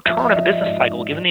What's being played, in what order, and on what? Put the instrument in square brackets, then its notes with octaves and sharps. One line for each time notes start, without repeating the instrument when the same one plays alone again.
[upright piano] F3 E5
F3 D#5
G#2 D5
G#2